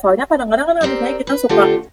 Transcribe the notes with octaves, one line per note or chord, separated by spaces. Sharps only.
C4 G4 A#4 D5
B4
D3 A3 C4 F4 G4 A4